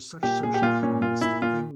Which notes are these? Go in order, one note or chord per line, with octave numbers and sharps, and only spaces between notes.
A#2 G4
A#2 G#4
G4
A#2 F4
A#2 C#4
A#2 F4
A#2 E4
A#2 F4